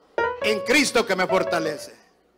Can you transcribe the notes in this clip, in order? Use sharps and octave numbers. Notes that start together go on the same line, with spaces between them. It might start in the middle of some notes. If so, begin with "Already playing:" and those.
A#4
B4
C#5
E5
C#5
D5